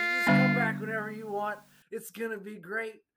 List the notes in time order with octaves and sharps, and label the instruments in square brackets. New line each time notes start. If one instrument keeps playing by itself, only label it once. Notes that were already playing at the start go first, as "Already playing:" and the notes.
Already playing: [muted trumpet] F4
[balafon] D3 G3 B3 D4